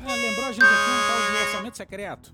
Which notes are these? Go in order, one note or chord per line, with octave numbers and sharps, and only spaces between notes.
C#5
G#3 C#5 G6